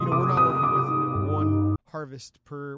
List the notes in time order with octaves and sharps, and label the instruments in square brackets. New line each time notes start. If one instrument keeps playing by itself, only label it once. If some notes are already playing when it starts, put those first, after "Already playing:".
Already playing: [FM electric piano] C3 F#3 A3 [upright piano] C6 D#6
[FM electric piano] C3 [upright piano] D6
[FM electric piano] C3 [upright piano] D#6
[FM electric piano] C3 [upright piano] D6
[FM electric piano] D#4
G2
D#4